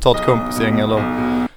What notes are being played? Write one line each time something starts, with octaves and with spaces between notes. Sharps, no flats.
B1 D#5
B1
B2
B2
B1
B2